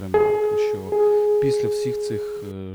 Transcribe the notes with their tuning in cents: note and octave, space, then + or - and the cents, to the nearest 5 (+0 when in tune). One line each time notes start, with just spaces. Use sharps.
G#4 +30
G#4 +10